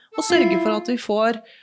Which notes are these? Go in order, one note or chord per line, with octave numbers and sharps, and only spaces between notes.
A4
E4 F4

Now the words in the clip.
og sørge for at vi får,